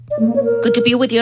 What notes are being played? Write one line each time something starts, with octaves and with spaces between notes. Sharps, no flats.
D5
A3
A#3
C#5
A#4